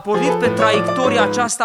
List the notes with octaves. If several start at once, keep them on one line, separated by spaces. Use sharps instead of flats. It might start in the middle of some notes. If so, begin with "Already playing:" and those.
F3 G#4
B4
A4
A2 B4
C#5
F3 D5
D5
G#2 C#5
B4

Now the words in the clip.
pornit pe traiectoria aceasta